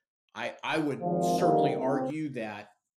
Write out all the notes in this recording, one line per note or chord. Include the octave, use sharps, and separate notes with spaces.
G#1 F3
D3 D#3 F3 G3 A#3
C#2 C4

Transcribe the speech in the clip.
I I would certainly argue that